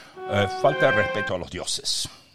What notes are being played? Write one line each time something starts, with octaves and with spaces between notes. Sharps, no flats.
F#4
C5 G5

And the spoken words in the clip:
eh, falta de respeto a los dioses,